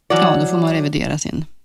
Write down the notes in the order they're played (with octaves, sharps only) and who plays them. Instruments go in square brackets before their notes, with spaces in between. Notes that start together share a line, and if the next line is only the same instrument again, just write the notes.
[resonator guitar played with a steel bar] E3 F#3 D5